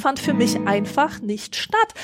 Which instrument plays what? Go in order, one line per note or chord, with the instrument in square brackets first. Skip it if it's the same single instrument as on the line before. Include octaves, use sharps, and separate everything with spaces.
[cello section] A2 E3 G3 B3 D#4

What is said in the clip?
fand für mich einfach nicht statt.